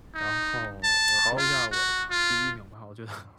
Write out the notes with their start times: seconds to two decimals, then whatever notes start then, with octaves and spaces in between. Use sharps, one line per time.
0.15 D#4
0.84 A5
1.37 F4
1.72 F#4
2.11 F4